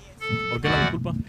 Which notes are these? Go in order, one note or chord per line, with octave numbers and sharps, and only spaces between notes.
A4
F#2 F#4 D5 F#5